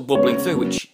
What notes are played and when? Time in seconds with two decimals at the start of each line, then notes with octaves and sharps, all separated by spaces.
0.14 C#3 G#3 B3 C#5
0.51 C#3 F#3 A#3